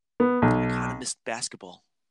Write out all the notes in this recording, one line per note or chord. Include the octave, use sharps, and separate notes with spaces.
B3
B1